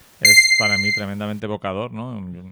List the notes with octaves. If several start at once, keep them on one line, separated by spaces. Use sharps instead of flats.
C7